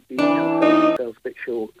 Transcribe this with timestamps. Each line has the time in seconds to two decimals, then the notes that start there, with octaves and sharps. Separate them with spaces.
0.19 E3 D4
0.62 D#4